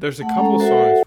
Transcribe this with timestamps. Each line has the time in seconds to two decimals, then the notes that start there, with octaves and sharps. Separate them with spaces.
0.21 A3 F#5
0.36 G#3 C#4 A4 A#5
0.60 F#4 A4 A#4 C5 E5 F#5